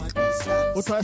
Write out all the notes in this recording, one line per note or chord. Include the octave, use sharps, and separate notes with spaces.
D5
D5